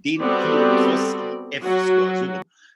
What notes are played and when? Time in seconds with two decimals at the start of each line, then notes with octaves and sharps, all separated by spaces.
0.20 G3 B3 C4 F#4 A4 D5
1.62 F#3 F#4